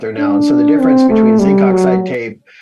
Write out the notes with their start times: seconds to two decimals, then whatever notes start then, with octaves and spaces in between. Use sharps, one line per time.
0.18 D4
0.79 C4
1.10 A3
1.39 G3
1.70 F#3